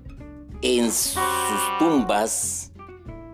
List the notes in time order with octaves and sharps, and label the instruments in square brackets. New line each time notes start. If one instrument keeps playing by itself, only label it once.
[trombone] G3 [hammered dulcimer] F#4 C5